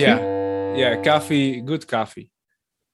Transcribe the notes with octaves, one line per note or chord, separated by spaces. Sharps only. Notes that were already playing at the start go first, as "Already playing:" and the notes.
Already playing: G2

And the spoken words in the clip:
Yeah, yeah, coffee, good coffee.